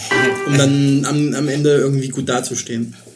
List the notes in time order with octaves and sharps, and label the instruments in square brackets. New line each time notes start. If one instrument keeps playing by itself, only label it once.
[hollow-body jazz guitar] G4 B5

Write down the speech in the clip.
Um dann am, am Ende irgendwie gut dazustehen.